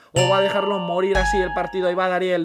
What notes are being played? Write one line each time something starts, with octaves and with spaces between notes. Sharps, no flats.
C3 D5 A5 A#5 F7 F#7
G1 G#5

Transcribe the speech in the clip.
o va a dejarlo morir así el partido, ahí va Dariel,